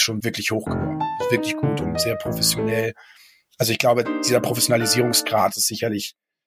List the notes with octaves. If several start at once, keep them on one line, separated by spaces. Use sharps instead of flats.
F1
D#3
A5
B4
D#4
D3
E2
D#5
A1
A3
A#3 D4 D#4 G4 C5
A4 D5 F5 F#6